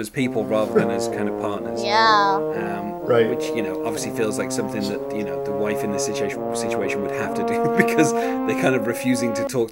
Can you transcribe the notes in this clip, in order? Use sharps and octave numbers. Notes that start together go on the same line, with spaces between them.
C3
A#2
G#2
A#2
D#3
F3
D#3
C3
C#3
A#2
C#3
A#3
C4
C#4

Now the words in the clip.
as people rather than as kind of partners. yeah Um, Right. Which you know obviously feels like something that you know the wife in this situation situation would have to do because they're kind of refusing to talk